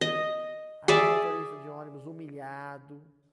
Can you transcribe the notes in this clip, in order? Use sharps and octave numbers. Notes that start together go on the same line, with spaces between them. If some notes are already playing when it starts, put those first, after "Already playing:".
D#5
G#4 D5 E5